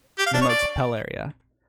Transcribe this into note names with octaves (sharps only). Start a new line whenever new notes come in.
G4
F5
D4
C#5
D5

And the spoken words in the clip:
the motel area.